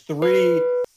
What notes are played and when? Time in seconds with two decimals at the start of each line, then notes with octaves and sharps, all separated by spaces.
0.22 B4